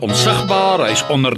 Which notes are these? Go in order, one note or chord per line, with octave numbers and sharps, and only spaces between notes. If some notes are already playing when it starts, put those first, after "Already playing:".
B2 A3 D#4
F#4
G#4
A4
D#3 A3 B4
C#3 G#3 A4